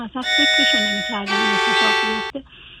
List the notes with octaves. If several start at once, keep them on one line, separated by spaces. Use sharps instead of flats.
D#5 F#5 A6 A#6
F#4 G4 A4